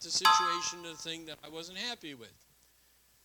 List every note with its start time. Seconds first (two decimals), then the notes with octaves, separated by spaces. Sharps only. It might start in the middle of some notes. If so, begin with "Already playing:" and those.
0.25 A5 C6 D#6 E6 G#6